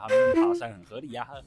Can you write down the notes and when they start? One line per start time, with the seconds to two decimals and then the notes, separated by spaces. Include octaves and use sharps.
0.10 C5
0.35 E4
0.44 F4